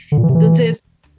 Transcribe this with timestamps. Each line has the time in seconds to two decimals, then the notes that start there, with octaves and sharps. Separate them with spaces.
0.12 D3
0.18 A#2
0.23 E3
0.29 C3
0.35 E3